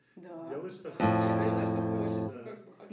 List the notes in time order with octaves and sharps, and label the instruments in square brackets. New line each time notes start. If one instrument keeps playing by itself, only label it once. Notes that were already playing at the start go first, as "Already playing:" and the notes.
[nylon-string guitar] F2 A2